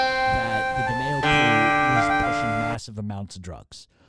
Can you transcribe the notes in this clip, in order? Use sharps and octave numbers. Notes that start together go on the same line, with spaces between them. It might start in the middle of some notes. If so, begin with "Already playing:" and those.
Already playing: C4 G5
G5
G5
A5
D3 G5
F5
G5
F5